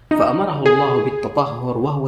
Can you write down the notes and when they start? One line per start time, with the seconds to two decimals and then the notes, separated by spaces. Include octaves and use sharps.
0.11 D#4
0.66 G#4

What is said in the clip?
فأمره الله بالتطهر وهو